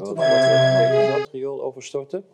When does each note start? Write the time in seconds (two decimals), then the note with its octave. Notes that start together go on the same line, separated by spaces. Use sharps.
0.17 C3 E5 G#6
0.88 G#4